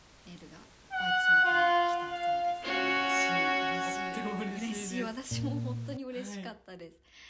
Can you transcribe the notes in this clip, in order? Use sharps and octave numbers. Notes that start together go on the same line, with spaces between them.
F#5
F4
F5
C#4 F#4
A#2